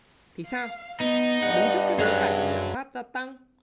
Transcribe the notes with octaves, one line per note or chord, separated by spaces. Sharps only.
F5
B3 D#4 D#5
G2 F#5
F#2 G#4 C#5 F#6